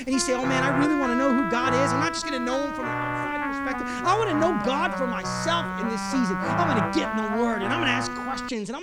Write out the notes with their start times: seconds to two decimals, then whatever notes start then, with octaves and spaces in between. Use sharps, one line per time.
0.12 F4
0.41 C3 E3 F4
0.72 F4
1.02 E4
1.61 A2
1.66 E3
2.21 E4
2.51 D#4
2.81 B2 D4
3.41 C#4
3.72 B3
4.02 B2
4.32 G#3
4.62 G3
4.91 F#3
5.22 B2 F#3
5.82 G3
6.12 F#3
6.41 A2 E3 G3
7.02 A3
7.31 A#3
7.61 A#2 B3